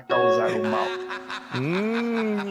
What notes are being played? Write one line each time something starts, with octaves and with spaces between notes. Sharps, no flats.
F#4 C#5